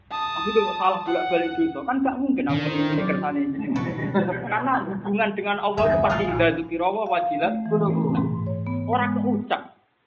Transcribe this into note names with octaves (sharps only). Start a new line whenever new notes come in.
A5 D#6
F#5
D#3
E4 C5
F#3 D5
B2 F#4 A4 B4
F#1 D#2 D#3 G#4 B4 E5
A1 G3 F4 G#4 F5
A#1
F5
A3
E3
A3
G#2
C#5
B3
G#3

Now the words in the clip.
tapi kok salah bolak-balik dosa, kan gak mungkin aku kersane jenengan. Karena hubungan dengan Allah itu pasti idza dzikra wa wajilat Ora keucap.